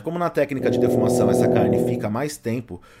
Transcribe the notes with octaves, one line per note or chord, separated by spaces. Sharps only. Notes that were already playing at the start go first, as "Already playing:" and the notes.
A#1 E2 B2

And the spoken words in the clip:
Como na técnica de defumação essa carne fica mais tempo